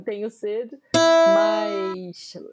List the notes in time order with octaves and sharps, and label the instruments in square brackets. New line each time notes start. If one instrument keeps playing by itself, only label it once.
[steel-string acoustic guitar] E4